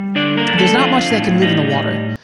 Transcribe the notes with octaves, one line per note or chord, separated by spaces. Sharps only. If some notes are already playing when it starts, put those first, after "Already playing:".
Already playing: G3
D3 D4 D5
A#3 A#4
D4
A3 A4
F3 C4 F4
A2
G3 D#4
A2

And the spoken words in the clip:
there's not much that can live in the water.